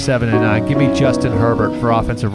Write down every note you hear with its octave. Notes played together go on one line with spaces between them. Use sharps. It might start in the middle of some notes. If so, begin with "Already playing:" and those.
Already playing: C#3
C#3
D#4 F#4
F#2
F#2 C#4 E4
C#3 B3 D#4
C#3 A#3 C#4
E3 B3 D#4
E3 B3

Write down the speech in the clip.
seven and nine. Give me Justin Herbert for offensive